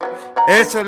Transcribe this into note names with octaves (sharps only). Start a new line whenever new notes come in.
F3 F#3 B3
C#5 F#5 A#5
D3 B4